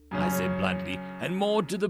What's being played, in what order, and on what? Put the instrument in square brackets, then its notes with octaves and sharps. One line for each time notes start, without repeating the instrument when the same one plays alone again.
[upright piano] F#2 C#3 C#4